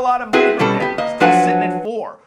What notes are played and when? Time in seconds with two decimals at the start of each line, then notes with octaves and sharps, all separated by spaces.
0.33 A3 C4 E4 F#4 G#4 B4
0.59 B2 G3 C#4 A4
0.80 B3 G4
0.98 A#3 D#5
1.20 F3 F#3 D4 B4 F#5 G#5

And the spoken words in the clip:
lot of movement there. Still sitting at four.